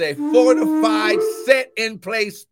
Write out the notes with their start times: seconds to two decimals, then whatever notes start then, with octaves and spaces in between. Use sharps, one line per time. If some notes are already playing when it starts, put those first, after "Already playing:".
0.17 D4
0.28 D#4
1.02 F4
1.13 A4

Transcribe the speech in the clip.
a fortified, set in place